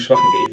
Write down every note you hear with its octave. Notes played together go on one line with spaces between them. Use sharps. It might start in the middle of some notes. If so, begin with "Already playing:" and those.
B5